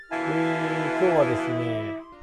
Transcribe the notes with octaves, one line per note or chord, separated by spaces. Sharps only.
B2 D3 E3 E4 F5 G#5 A5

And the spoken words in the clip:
えー、今日はですね、